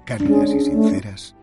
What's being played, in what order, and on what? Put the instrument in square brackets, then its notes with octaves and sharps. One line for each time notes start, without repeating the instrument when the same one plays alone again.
[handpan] D4
[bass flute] G#3 [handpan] C#4
[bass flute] A3